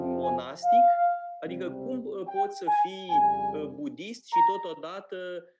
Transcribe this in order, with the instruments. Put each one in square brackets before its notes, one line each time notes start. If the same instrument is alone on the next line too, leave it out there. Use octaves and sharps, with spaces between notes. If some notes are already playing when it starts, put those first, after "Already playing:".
Already playing: [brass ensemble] F2 C3 F3 C4
G#5
F5
C#2 C3 G3 C4
G5
G#5
F2 C#3 G3 G#5
A#5